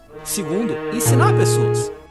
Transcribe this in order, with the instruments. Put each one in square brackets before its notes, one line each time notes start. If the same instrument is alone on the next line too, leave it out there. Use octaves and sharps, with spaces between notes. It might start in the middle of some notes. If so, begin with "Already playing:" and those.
[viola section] D#3
[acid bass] A#2 [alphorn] G#4